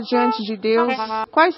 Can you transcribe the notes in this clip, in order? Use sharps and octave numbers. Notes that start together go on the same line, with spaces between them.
A4
E4
C4
A3
A3